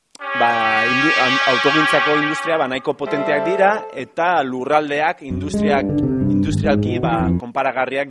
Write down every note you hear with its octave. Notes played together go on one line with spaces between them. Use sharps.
C#4 G4
G3 A4 C5 E5
F#2
G#3
G2
D3
C3
G2
G#1
G#2
B2
E3
F2